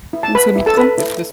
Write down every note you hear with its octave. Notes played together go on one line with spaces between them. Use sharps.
E4
A5
B4 B5
E4
A4 A5
B4
E4